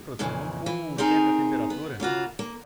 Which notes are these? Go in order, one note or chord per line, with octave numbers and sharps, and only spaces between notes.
F2 A#2 C#3 E3
E3
C4 D#4 G#4 A#4
B3
C#3 A#3 F4 F#4
A#3